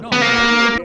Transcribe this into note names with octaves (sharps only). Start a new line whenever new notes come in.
B3
A#3